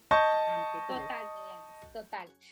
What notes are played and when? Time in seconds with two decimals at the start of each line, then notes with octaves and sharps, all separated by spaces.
0.11 D#5 A5 C#6 G6